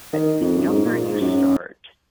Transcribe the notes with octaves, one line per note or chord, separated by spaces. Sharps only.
D#3
F2
F#2
G#2
A#2
G#2
F#2